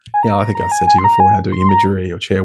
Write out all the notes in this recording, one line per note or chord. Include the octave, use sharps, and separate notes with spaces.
G#5
A#5
A#5
G#5
G#5
C6
A#5
G#5
C6
A#5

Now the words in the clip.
you know, I think I've said to you before when I do imagery or chair